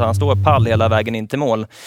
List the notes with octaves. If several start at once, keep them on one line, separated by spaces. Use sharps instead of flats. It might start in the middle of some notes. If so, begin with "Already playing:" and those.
Already playing: G2
G2
A2
G2
G2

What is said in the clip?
att han står pall hela vägen in till mål.